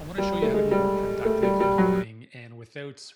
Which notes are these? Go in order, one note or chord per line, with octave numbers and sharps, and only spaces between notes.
G3
A3
G#3
G3
A3
G3
G3
F#3